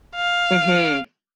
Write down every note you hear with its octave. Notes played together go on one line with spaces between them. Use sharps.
F5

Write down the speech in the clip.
Hmm.